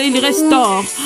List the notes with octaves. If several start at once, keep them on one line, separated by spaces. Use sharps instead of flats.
B4
F#4
B4
G4
D#4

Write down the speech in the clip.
il restaure.